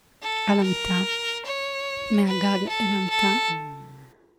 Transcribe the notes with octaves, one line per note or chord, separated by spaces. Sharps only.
A4
A#4
C#5
B4
A4
A4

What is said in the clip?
על המיטה, מהגג אל המיטה, mm.